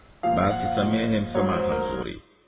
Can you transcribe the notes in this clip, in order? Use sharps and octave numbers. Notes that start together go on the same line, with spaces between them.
A#2 F3 F5
F5
F#5
F5
A#2 F3 D#5
G#2 F#3 C#5
C5
A#4